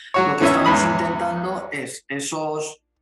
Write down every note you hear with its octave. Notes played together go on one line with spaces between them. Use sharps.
F#3 F#4 C#5
E2 E3 C#4 C#5 E5
E2 G#2 B5 D#6